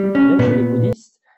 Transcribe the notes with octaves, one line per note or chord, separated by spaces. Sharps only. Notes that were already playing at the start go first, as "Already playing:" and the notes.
Already playing: G3
C#4
A#2 B3